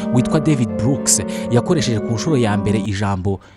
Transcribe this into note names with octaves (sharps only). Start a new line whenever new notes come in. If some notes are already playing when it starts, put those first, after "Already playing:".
Already playing: D#3 G3 A3
D3
A3
F3
F#2
F#3
D3
G#3
F#4
C#4
G3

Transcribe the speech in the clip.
witwa david brooks yakoresheje ku nshuro ya mbere ijambo